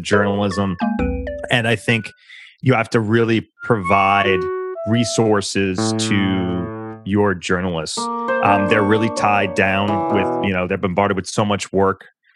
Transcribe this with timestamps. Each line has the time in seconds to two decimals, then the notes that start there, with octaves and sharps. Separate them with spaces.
0.13 G#4 A4 B4 C5 D#5 B5
0.51 C#6 A6
0.79 G#3 A#3 G#5 G6
0.99 A#1 D#2 C4 B4 D7 D#7
1.27 D5
1.89 F#6
3.59 F6
3.83 C#6
4.24 F#4
4.75 E5
5.78 A2
7.97 A#3
8.28 C5
8.46 D4
8.69 C#6
9.17 C#5
9.88 E3
10.10 B2